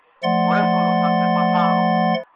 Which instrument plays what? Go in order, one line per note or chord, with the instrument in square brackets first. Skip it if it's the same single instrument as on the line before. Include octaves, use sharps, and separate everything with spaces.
[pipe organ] F3 A3 D5 F#5 C6 A6